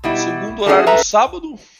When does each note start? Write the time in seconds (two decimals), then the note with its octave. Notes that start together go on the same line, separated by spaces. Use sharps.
0.04 B2 G3 E4
0.66 A3 C4 C#4 F4 F#4 G#4
0.87 A4 B4 E5 A#5